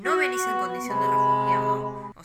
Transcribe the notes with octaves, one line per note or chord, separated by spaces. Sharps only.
F#4
B3
C3 G#3 B5